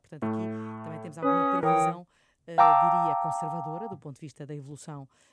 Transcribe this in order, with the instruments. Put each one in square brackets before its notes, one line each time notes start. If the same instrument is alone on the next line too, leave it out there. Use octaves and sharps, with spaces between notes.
[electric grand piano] A2 A3
[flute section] C#4 D#6 [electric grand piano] B4
[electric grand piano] E3 A#4 [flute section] C#5 G5 D#6
[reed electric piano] F5 G5 A5 A#5 D6 E6